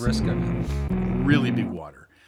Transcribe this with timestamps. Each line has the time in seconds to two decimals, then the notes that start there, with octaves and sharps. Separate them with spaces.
0.06 C2 A3
0.22 A1 B2 D3 F3
0.67 C#2
0.90 E1 F#3
1.31 B2 F#3 A#3 C4